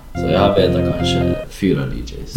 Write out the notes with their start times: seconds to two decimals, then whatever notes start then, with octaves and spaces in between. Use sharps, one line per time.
0.15 F2 C3 F3 F5
0.36 E5
0.57 F2 C3 F3 D#5
0.79 D#5
1.00 F2 C3 F3 F5
1.21 D#5